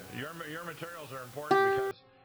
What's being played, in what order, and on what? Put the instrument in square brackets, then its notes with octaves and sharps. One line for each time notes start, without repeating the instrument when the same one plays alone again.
[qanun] G4